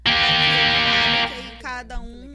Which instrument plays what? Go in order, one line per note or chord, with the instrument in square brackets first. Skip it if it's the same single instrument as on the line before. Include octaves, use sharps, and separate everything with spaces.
[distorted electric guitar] A#3 G4